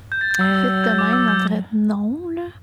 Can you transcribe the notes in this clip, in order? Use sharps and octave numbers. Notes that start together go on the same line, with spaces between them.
G6
A6
G6
E6
E6
E6
G6
D6
E6
G6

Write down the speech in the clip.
euh, Vite de même, on dirait non, là.